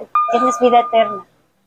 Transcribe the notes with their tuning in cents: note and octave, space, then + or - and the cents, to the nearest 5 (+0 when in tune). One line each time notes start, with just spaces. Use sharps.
D#6 -45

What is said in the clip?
tienes vida eterna.